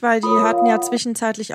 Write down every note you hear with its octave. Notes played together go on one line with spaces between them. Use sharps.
F4 A#4 C#5 B5 D#6
F5
F#5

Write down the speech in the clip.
weil die hatten ja zwischenzeitlich